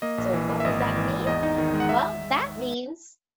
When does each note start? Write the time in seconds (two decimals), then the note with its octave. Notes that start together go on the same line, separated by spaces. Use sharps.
0.02 A#3 D#5
0.18 A#1
0.33 E3
0.49 A#3
0.60 E5
0.65 G#1 D#5
0.80 G#1
0.96 E3
1.11 G#1
1.27 E2 D#5
1.43 D#4
1.58 D#3
1.74 G#3
1.80 F#5
1.89 E5